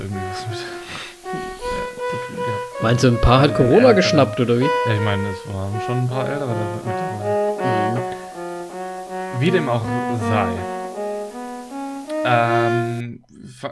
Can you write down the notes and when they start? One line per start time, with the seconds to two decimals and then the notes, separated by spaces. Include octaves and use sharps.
0.12 F#4
0.50 F4
1.25 F#4
1.62 B4
1.99 B4
2.36 B4
2.74 C#5
3.11 C#5
3.49 D#5
3.86 D#5
4.61 B4
4.98 A#4
5.73 F#4
6.10 G#3
6.48 F3
6.85 F#3
7.23 G#3
7.60 F#3
7.97 F#3
8.34 F3
8.72 F#3
9.09 F#3
9.46 A#3
9.84 B3
10.21 A#3
10.58 F#3
10.95 G#3
11.33 B3
11.71 C#4
12.07 D#4
12.45 F4